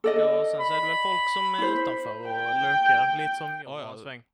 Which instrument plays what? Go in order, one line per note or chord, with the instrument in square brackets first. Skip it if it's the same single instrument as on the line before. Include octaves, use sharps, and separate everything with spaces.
[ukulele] A4 D5 D#5
[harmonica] B5
[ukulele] E4 C5
[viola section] G5